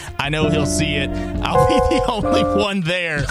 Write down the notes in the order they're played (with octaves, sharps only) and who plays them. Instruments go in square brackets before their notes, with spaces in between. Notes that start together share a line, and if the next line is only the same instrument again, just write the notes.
[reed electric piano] C2 F2 F#3 D4 F4 E5
B4 C5 F#5 G#5 C6
F2 D4 C5 F5 D6